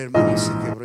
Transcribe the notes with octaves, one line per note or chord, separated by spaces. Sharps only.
A#1 G#2 E3 D#5